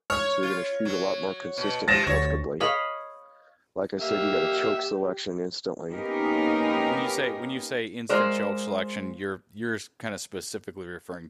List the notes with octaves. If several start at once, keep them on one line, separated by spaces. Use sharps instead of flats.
C#5 F6
F4
F#3
B2
C3 F3 G3 A6 A#6 E7
D2 C#5
C#5 D#5 F5 B5
A#3 G4 E5
A#3 B3 C#4 D#4 G4 A#4
G#3 F4 A#4 C5 D5